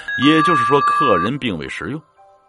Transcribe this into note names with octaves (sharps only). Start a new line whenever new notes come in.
G#6
D6
D6
D6
D6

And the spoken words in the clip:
也就是说客人并未食用。